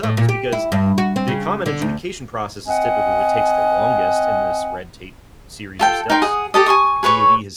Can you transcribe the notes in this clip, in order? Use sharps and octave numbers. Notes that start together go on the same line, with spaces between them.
A2
A#2
G4
E4
G2
F#4
C4
C#3
D3
D2
C4 D#5 F#5 G#5
F4 A4 G5
D#4 A#4 G5 C6
G#4 F#5 D#6
G4 A4 D#5
G#5 C6 C#6 D#6
G#4 B4 C#5 C#6